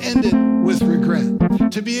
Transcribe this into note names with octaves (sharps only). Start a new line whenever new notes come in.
C4
A#3
A3 C4
G3 A#3
F3 A3
G3 A#3
A3 C4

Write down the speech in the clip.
end it with regret, to be